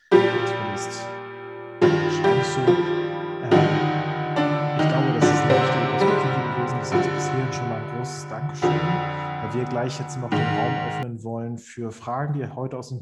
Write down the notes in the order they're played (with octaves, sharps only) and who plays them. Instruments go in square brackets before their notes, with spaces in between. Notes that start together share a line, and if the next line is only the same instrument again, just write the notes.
[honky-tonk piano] A#2 F3 G3 G4
G2 D#3 F3 F4
G3 G4
F3 F4
G2 D3 D#3 F3 D#4
D3 D4
D#3 D#4
G#2 D3 F3 D4
C3 C4
G3
G#3
G2 D3 F3
F2 D3 F3
G#2 D#3